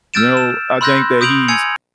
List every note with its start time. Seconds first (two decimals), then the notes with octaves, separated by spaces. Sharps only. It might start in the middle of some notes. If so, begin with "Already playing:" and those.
0.14 E6 F6 G6 A6 D7 E7
0.37 E7
0.81 B5 C6 E6 F#6 G6 A#6
1.21 D#6 G6 D7 F7 F#7
1.48 G#5 E6 G#6 C#7 F7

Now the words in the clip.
You know, I think that he's